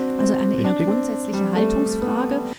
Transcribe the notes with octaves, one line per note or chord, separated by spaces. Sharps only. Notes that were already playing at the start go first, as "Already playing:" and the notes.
Already playing: C4 D4 F#4
C4
D4
C4
G3
A3
B3